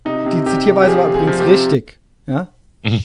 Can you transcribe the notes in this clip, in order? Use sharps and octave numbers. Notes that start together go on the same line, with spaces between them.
C3 D#4
C3
C3 G4
C3
G4
F3 G#4
C3
G#4
F3
G4
C3